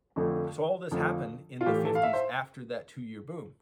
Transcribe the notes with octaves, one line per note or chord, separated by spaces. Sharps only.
F2 D3 F3 A3
F2 D3 F3 A3
F4
A2 E3 A3 G4
A4
F5
E5
C5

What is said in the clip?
So all this happened in the 50s after that two-year boom.